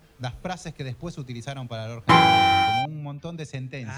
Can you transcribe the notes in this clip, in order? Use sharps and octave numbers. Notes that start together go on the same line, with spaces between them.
F#2 E3 G5 C6